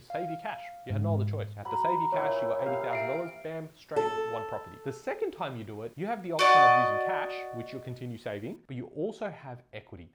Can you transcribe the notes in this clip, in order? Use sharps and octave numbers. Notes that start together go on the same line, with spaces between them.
F5
G#2
F#3 B5
A#2 E4 C#5
G4 F5
E5 C7 D7
A4
F#4 D5 D#5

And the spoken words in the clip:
save your cash. You had no other choice. You had to save your cash. You got eighty thousand dollars. Bam, straight one property. The second time you do it, you have the option of using cash, which you'll continue saving, but you also have equity.